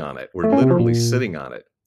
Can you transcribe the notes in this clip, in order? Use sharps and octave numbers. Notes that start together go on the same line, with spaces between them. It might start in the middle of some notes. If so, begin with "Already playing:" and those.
A3
C#4
C3
F3
A#2